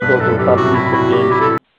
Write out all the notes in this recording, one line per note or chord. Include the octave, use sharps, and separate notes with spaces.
G2 B2 B4
B4
F#2 A2 A4
F#2 A2 G4
A2 C3 F#4
E4
F#4
G4
E4
A4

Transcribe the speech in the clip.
children, plus we took in